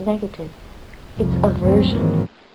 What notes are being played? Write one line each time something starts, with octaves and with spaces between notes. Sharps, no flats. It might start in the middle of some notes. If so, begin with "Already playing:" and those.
C2 F2 F3
G1 D2 B2 F#3 C4
G#2 C3 D#3 E3 F#3 A#3